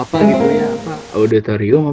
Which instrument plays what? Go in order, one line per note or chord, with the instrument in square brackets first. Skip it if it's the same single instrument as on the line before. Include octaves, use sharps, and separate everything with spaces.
[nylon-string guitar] E3
G#3
F#3
C4
A#3